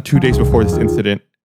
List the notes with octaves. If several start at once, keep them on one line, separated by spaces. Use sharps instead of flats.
F3
D#3
C2 C3 G#4
F2 F3
D#2 D#3 F4